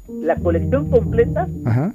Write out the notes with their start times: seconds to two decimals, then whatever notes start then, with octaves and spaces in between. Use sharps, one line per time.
0.08 A#3
0.25 A#3
0.37 E2
0.41 F2 G3
0.57 D#3
0.74 D#3
0.86 F2
0.89 E2 G3
1.06 A#1
1.22 D#3
1.38 F3
1.54 D3
1.70 D3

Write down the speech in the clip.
la colección completa